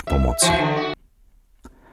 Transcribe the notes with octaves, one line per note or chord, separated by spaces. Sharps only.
E5
E3 F#4 C5
D3
F#4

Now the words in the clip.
pomoci.